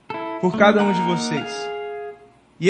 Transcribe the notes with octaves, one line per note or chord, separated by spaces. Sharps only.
E4 A4
A3 D4
A#3 D#4 A#4 F#5
G#4 F5